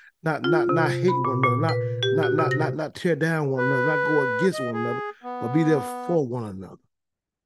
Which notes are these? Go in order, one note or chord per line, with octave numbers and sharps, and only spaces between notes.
F4
C3
B5
A#2
A#2
B4
G4
F#4
C3
A#6
B4
D#5
G#4
B3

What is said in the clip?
Not not not hate one another, not not not not not tear down one another, not go against one another, but be there for one another.